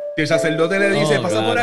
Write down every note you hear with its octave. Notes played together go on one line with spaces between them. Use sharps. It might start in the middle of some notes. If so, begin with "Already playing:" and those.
Already playing: D5
D4 A4 C5 E5
E4 A4 D5
E4 A4 C5